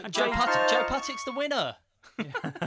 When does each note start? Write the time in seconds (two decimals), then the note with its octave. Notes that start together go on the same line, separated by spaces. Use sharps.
0.15 E4 G4
0.31 F5 A#5 C6
0.47 D#4 F4 C5 A5 C#6 F6
0.93 C#6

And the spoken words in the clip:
And Joe Jay- Putt- Joe Puttick's the winner.